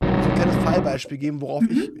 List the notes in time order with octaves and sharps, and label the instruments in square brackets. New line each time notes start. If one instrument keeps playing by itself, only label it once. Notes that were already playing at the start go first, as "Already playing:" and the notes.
[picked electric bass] E1 C2 D#3 F#3